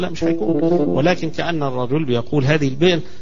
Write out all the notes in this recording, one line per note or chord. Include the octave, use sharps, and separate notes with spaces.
E3
E3
D3
E3
F3
D3
F2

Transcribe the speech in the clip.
لا مش هيكون ولكن كأن الرجل بيقول هذه البئر